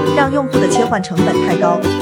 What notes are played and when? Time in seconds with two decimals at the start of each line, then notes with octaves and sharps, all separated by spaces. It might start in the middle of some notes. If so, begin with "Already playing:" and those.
Already playing: D#3 C6
0.33 C5
0.75 F#5
1.18 F#4
1.61 D#5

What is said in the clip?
让用户的切换成本太高。